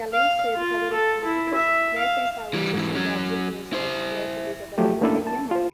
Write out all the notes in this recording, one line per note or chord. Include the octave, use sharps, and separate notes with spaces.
F5
F4
A4
E4
E5
F5
E3 G3
G#2 E3
F#3 C#4
E4 C5
F3 F#3 A3 G4
A3 A#3 C#4 D4 E4 A4
A5
F4 C5